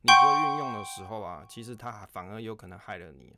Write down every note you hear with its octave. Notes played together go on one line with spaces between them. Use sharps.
F#5 G5 C6 C#6 G6